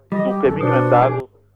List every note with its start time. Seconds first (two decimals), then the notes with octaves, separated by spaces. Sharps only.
0.12 G3 D#5
0.28 G4
0.45 F#2 D3 A4
0.61 B2 D4 F#4 C5
1.02 G4 G#4